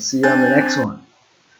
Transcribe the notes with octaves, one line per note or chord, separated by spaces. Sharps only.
C4 D4 G#5 F#6 G6 A6